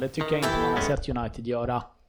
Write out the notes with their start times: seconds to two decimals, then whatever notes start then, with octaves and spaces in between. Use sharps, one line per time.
0.21 D#3
0.42 E3 E4 G4 A4
0.76 G#3 B3 C#4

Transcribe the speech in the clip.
Det tycker jag inte man har sett United göra